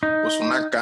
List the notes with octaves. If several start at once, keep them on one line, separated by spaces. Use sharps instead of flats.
D#4